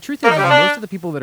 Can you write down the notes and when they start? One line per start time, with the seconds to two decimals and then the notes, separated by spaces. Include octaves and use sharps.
0.23 A#3
0.30 D#4
0.36 G3
0.43 F3
0.49 D4